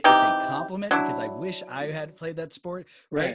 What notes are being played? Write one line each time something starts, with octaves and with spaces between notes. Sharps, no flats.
C3 E3 D#4 G4
F#3 D4 E4